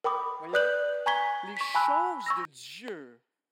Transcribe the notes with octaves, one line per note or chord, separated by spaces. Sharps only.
A#4 G5 B5 D6 D#6
B4 D5 D#6 F#6 G6 F#7
G#5 A#5 C#6 G#6 B6 G7
C#6 B6
G#5 A5 B5 C6 E6 F#6
C#6 E6 A#6